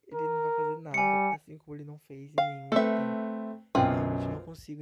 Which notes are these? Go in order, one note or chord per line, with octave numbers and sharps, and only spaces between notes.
A#4
G3 G#5 C#7
F5
A3 C4 A4 B4 E5
B1 F#2 C4 F4 B4